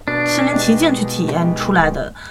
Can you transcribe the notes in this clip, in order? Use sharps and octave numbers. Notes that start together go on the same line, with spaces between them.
B2 D4
G#3 B3 D#4 G4
B2
G#3 B3 D#4 G4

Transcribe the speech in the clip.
身临其境去体验出来的